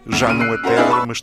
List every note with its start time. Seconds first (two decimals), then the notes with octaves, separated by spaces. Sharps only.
0.12 D2
0.27 A#2 C#3 F6 D7 D#7
0.39 E6 F#6 C7
0.63 C#4 F#4 A#4 C5
0.76 C4 D4 E4 G#4 D#5 F5
0.90 B4 A5 B5 C#6 E6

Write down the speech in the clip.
já não é pedra, mas